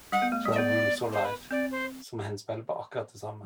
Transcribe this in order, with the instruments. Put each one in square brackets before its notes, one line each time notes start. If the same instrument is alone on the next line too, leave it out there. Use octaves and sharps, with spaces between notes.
[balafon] G3 [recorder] F#5
[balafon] B3
A3
G3
[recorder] E5
[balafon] B3 [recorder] D5
[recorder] C5
B4
[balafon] C4 [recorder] D5
[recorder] C5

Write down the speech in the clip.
12 Rules of Life som henspiller på akkurat det samme.